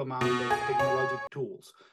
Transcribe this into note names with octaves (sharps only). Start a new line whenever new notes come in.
B2
G#4
C#5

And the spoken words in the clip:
amount of technologic tools.